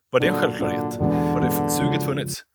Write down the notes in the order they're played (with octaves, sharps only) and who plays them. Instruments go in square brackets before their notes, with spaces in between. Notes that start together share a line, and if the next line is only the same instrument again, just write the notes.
[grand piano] A#2 F#3 A#3 [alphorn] D3
[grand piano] A#2 F#3 A#3 [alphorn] D3
[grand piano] E2 B2 G#3 B3 D4 [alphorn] D3
[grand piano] E2 B2 G#3 B3 D4
C#3 F3 G#3 C#4 F#4